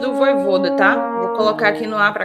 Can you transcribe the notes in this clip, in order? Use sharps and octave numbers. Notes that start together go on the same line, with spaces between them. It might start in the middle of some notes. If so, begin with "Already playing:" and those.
Already playing: C#4
C#4
A#3
D#3